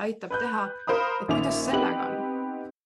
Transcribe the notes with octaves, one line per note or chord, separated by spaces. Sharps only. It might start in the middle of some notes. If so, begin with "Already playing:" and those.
B4 F#6 G6
A#4 C5 F5 B5 D#6
A#1 D#3 C#4 E5 D6 F7
B3 C4 D#4 G4 B4 F#7